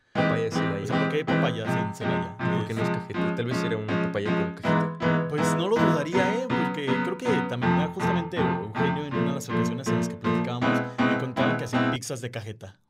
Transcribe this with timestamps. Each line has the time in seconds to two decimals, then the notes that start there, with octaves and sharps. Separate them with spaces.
0.15 E3 G#3 C4 D#4 G4
0.52 E3 G#3 C4 D#4 G4
0.90 E3 G#3 C4 D#4 G4
1.27 E3 G#3 C4 D#4 G4
1.65 C3 F3 G#3
2.01 C3 F3 G#3
2.39 C3 F3 G#3
2.77 C3 F3 G#3
3.14 F3 G#3 C#4
3.51 F3 G#3 C#4
3.88 F3 G#3 C#4
4.25 F3 G#3 C#4
4.63 G#2 E3 G#3 B3 E4
5.00 G#2 E3 G#3 B3 E4
5.38 G#2 E3 G#3 B3 E4
5.76 G#2 E3 G#3 B3 E4
6.12 C#3 F#3 B3
6.50 C#3 F#3 B3
6.87 C#3 F#3 B3
7.25 C#3 F#3 B3
7.62 F2 C3 F3 A3
8.00 F2 C3 F3 A3
8.37 F2 C3 F3 A3
8.75 F2 C3 F3 A3
9.11 A#2 F3 A3
9.49 A#2 F3 A3
9.86 A#2 F3 A3
10.24 A#2 F3 A3
10.62 B2 G#3 C4 E4
10.98 B2 G#3 C4 E4
11.36 B2 G#3 C4 E4
11.73 B2 G#3 C4 E4